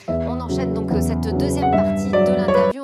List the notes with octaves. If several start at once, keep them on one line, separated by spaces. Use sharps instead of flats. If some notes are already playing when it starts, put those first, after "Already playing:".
E2 E5
C#3 F#3
E2
C#3 F#3
F#5
G2 E5
F#3 D5
C#5
B4